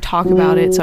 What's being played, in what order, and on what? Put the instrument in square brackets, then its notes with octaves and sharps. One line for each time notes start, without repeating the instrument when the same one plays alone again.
[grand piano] F#3